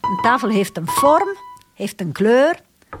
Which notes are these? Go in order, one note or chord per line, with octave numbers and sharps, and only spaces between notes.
B5
B5
C#6
B5
C#6
B5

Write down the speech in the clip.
Een tafel heeft een vorm, heeft een kleur,